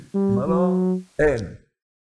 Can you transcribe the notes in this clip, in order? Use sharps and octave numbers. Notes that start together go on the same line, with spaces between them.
G3
F#3